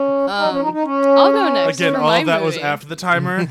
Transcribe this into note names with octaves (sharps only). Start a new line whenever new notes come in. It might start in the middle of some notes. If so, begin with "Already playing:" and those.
Already playing: C#4
D#4
C#4
D#4
D#4
C#4
C#4